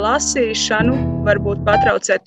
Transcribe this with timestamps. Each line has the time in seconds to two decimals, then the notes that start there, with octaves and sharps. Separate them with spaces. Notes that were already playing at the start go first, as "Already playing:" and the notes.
Already playing: D2
0.80 F1 E2 E3
1.73 G5